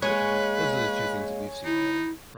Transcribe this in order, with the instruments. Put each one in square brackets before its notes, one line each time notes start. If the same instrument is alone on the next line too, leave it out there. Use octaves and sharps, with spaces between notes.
[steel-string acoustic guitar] G#3 [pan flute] A#3 [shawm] B4 [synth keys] C#5 G#5
[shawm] D#4 [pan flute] E4